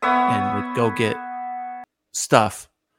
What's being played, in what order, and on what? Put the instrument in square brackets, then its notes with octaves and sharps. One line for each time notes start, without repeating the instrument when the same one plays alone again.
[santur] B3 C#5 E5 D#6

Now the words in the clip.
and would go get stuff,